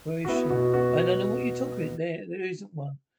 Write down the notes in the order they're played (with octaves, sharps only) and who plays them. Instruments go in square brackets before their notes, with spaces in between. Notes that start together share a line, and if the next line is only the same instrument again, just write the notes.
[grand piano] F#4
B3 E4
B2 F#4
B3 F#4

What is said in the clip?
Where is she? I don't know what you're talking about. There there isn't one.